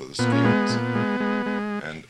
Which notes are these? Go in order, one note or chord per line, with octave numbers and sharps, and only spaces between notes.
A#2 B3
C#4
G#3 B3
A#2
G#3
G#3
G#3